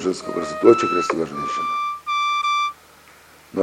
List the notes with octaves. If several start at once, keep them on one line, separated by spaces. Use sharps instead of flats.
D#5
E6
D6
D6
D6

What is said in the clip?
женскую красоту. Очень красивая женщина. Но